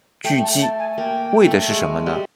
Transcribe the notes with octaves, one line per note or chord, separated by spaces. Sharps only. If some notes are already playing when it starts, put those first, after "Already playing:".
A3 G5
A5
A5
G#5
A#3 G5
A3
G#3
G3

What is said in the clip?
聚集，为的是什么呢？